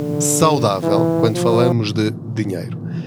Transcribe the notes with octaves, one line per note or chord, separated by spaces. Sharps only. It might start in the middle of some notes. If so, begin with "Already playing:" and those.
Already playing: D3
E3
F3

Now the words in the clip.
saudável quando falamos de dinheiro.